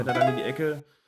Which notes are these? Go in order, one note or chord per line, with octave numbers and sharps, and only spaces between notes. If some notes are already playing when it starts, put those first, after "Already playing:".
F#5
E4
F5
G#4